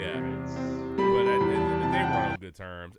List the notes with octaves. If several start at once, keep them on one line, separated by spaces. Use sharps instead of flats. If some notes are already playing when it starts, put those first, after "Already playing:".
Already playing: E2 G3
C3
C4
G3 B5
B5
E2
A5
C3 A5
G5
F#5
G5